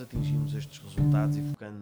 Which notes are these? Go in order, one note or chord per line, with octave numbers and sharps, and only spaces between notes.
D3
D3